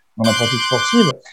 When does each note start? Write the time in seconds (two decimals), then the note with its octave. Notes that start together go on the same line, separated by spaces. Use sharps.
0.24 C6 D6 F#6 G6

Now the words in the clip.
dans la pratique sportive.